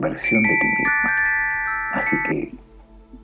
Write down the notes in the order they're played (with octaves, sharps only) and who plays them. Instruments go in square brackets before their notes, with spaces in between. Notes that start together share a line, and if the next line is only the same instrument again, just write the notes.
[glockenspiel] D7
C#7
A5 B6
D6 F#6 A6
G6
A6
A5 B6
E6 G6
B6
A5 C#7